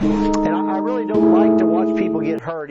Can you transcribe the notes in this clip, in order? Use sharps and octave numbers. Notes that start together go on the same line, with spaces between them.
G#3 D#4 A4
A3 E4 G#4